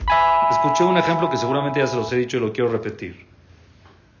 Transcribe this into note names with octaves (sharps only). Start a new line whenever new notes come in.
E5 G#5 B5